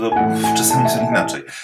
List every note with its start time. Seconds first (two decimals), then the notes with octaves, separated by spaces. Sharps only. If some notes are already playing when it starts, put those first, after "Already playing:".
0.12 G#5
0.16 A2 E3 A3 F#5
0.44 G#5
0.70 A2 E3 A3 A5
0.85 E5
0.98 E5
1.12 D#5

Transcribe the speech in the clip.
czasami są inaczej.